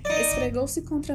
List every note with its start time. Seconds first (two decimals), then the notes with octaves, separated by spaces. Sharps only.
0.05 D5
0.10 D#4
0.15 D#5